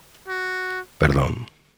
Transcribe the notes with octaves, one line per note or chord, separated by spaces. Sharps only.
F#4